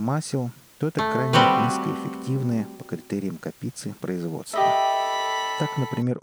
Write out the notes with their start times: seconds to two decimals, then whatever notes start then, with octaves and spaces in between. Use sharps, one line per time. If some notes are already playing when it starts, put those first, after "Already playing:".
0.99 A3
1.33 G3 C4 F#4 G4 B4
4.53 G4 A4 D#5 E5 B5